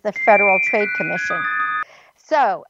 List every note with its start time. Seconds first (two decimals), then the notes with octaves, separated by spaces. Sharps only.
0.16 C7
0.28 D7
0.49 D#7
0.67 B6
0.80 F#6
0.98 D#7
1.16 G#6
1.30 D#6
1.44 A6
1.60 D#6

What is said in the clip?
the Federal Trade Commission. So